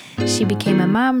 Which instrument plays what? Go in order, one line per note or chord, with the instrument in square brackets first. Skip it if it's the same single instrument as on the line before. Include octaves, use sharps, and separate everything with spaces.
[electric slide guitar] G#2 [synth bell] B3 F4 G#4 D5
[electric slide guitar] G#2
[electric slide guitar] D#3 [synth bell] B3 F4 G#4 D5